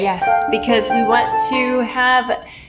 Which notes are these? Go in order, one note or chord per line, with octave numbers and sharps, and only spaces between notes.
G5
A4 F5
D4
C5
D4 G5
A4 A5
A4 A5
D4 C6